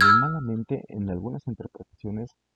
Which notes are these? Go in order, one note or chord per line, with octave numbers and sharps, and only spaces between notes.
E6 F6 G#6